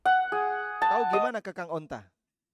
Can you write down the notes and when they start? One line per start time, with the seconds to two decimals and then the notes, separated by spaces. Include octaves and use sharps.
0.05 F#5
0.32 G#4
0.82 A5
1.13 D#5